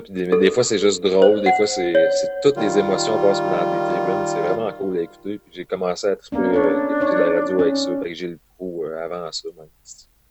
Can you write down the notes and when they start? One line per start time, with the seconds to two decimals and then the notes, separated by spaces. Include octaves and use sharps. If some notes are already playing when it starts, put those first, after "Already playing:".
0.32 A4
1.22 C5
1.46 F#5
1.95 C#5
2.56 D#3 G3 F4
6.32 A#3 B3 C#4 D4
6.54 D4 A4 C#5
7.00 D#4 C#5 D5
7.59 C#4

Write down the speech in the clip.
Puis des, mais des fois, c'est juste drôle. Des fois, c'est toutes les émotions passent dans des tribunes. C'est vraiment cool à écouter. Puis j'ai commencé à triper, euh, écouter de la radio avec ça. Fait que j'ai le pro euh, avant ça.